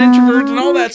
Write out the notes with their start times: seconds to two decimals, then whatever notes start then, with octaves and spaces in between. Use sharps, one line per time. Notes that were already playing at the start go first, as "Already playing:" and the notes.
Already playing: B3
0.32 C4
0.40 C#4
0.62 F4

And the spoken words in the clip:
introvert and all that